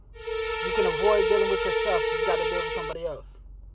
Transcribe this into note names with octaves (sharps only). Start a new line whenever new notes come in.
A4 A#4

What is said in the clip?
You can avoid dealing with yourself. You got to deal with somebody else